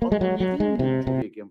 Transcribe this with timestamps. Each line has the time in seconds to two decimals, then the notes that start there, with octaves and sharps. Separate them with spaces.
0.02 A#3
0.12 G#3
0.21 F#3
0.40 F#3
0.60 G#3
0.79 C3
1.07 C3